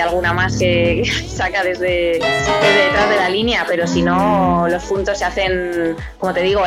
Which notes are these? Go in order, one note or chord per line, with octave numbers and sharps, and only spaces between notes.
C#2 G#2 B2 D3
C#3 E5 A#5
D#4 G#4 D#5
D4 B4 D5 E5 F5 G5
F#4 G#4
F2